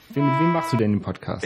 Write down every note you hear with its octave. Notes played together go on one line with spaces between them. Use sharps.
E4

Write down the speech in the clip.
mit wem machst du denn den Podcast?